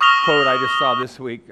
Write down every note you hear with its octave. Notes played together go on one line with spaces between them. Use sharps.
C#6 D#6 F6 A#6 F7 G7